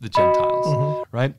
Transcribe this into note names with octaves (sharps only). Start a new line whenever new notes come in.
F#4 D#5 B5